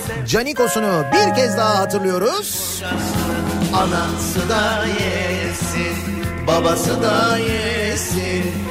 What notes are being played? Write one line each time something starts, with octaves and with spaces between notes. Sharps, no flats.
C#5 F5 C6 G6
A2 G3 D#5 G#5 G#6
E2 G#2
E3 F3 A#3 C4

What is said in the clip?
Canikos'unu bir kez daha hatırlıyoruz. Anası da yesin Babası da yesin.